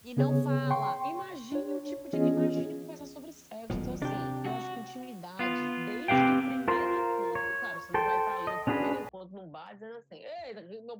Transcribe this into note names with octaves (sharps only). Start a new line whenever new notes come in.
C#3 B3 G#4 C#5
G5 C6 C#6
D4 C#5
E3 B3 C#4 F4 G#4 D#5
D#1 B1 F3
C3 D4 G4
F#4
B3 F4
C4 G4 B4 F5 G5
F4 A#4 C5
C#5
A4 C5 G5
D#5
C#4 D4 F#4 G#4 B4